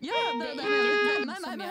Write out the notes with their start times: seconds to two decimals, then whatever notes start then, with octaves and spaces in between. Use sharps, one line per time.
0.12 A#4
0.64 G#4